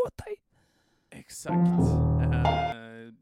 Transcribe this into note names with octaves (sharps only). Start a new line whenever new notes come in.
F3
D#1
F5